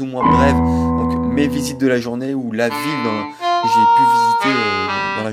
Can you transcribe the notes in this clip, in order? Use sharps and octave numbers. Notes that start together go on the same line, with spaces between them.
E2 B5 C6
D3
F4
A#4
G#3
G3